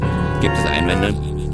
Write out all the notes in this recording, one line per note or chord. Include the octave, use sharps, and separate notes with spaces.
C#4 B4
F4 A#5
B3 F#5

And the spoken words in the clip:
Gibt es Einwände?